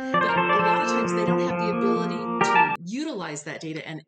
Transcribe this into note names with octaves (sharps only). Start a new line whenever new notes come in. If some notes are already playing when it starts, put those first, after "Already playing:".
Already playing: C4
F3 D5
C5
A#4
F3 A4 C5
D5
F3 A4 C5
A#3
F3
F3
F3
A#3
F3
A#3
G3 G4 A#4
A5